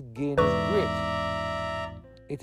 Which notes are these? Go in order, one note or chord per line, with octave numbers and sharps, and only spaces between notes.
E2 G#2 B4 D5 E5 A#5 C#6